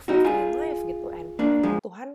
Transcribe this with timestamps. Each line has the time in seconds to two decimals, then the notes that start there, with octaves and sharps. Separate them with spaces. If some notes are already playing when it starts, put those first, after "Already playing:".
0.08 D#4 F#4
0.24 F4 G#4
1.39 A#3 D4
1.63 F3 G#3